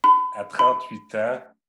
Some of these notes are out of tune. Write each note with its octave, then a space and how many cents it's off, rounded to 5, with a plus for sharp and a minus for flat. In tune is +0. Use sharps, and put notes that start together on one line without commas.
B5 +35
B5 +30